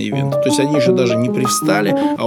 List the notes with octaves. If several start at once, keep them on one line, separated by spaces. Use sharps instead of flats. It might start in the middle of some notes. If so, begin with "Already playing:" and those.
C#3
D5
D4
D5
F#3
D#5
G#3
D#6
D#3
C#4
D4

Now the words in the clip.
ивенты. То есть они же даже не привстали, а